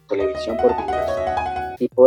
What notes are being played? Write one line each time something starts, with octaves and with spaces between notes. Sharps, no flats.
D#5
D#5
E5
F#5
A5
G#5
F#5
D#5
E5
C#5
E5
F#5
G#5
F#5
F#5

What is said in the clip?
televisión, por videos, tipo